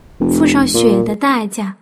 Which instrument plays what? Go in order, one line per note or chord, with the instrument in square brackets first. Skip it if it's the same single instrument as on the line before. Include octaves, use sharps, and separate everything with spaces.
[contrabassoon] F1
A#2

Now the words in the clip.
付上血的代价，